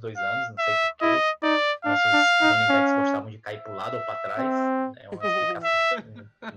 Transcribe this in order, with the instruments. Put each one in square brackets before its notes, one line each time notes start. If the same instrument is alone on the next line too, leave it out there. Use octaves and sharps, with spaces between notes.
[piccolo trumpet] F5
E5
[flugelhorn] E4 [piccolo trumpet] D#5
[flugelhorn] D#4 [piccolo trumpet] D5
[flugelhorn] D4 [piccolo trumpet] F5
[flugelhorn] D4
D#4
C#4
[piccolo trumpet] E5
[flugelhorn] C4
[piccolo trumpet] D#5
E5